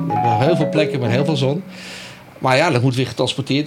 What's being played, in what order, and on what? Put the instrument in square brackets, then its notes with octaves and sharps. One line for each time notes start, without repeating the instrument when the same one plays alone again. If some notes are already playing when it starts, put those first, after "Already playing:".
Already playing: [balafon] E3 C#4
G#5
F#5
G#5
F#5
F#3 B3 E5
C#5
G#4
F#3 B3
C#5